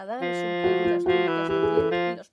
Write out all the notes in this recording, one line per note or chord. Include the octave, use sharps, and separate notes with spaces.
F3
F#4
F4
F3 F#4
E3
E3 G4
G#4
A4
F3